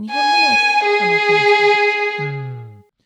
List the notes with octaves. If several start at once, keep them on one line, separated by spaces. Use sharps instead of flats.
G#5
G#4